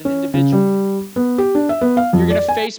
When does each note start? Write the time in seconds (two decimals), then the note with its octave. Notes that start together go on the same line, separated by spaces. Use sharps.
0.05 C#4
0.34 C#3
0.52 G3
1.16 B3
1.38 G4
1.55 D4
1.69 E5
1.81 B3
1.97 F5
2.13 F2
2.30 D5
2.48 G#5